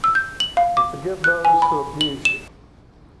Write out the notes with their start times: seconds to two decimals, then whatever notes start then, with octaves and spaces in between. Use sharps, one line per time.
0.04 E6
0.15 G6
0.40 F#7
0.57 F5
0.77 D6
1.24 F#6
1.45 G#5
1.62 B5
2.01 F#7
2.25 E7